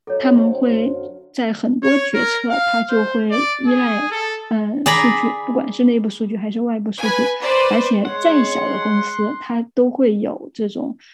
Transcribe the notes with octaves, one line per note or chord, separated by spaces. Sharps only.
F#3 F#4 A4 C#5 D#5
D3 F#3 C4
F#2 F#4
F5
C#5
A#4
F5
C5
D5
G#4
A4
G#4 D5 A#5 B5
B4 G#5
B4 C5 D5
G#3 C#5 F#5 C6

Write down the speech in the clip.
他们会在很多决策，他就会依赖。嗯，数据不管是内部数据还是外部数据，而且再小的公司，它都会有这种